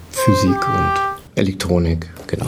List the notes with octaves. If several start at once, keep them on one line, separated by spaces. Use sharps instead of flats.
C5
G4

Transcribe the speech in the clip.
Physik und Elektronik, genau.